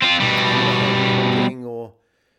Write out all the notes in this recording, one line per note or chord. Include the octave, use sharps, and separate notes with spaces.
C4 F4
B2 G3